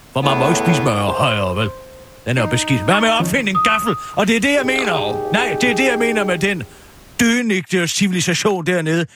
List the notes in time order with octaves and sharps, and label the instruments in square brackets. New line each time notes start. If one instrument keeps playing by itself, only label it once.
[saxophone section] E2 F#3 B3 [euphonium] A2
[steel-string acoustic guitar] C5
[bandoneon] D#4 [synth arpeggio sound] C7
[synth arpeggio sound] C#6 D#6 A6
D#3 F3 C#4
[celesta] D#6
[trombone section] D#4 G4 G#4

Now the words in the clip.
For man må ikke spise med højre, vel? Den er jo beskidt. Hvad med at opfinde en gaffel? Og det er det, jeg mener. Au. Nej, det er det, jeg mener med den dønigte civilisation dernede.